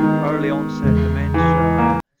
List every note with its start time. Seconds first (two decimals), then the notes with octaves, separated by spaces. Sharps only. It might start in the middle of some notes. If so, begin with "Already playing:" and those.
Already playing: D#3 G#3 B3 D#4
0.83 E2 C#3 G#3
1.34 E3
1.78 A#3